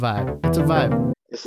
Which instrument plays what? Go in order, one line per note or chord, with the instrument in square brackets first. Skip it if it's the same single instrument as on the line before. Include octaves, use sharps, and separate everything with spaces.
[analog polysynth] C3
D2 D3
E2 E3
D3 D4
C3 C4
A#2 A#3